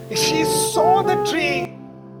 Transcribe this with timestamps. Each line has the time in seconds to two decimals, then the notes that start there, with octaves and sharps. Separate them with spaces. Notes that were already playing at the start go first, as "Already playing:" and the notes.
0.13 D#2 D3 F#3 A4
0.73 C2 B2 F#3 A4
1.03 G#4
1.32 D2 D3 F4